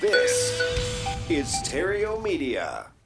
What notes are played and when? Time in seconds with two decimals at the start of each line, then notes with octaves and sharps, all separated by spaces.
0.13 B4 F#6
0.60 B4 F#6
1.06 G5
1.54 G5